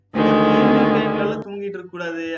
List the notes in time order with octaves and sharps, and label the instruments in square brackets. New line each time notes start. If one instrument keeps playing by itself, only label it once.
[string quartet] D2 D3 D#3 G#3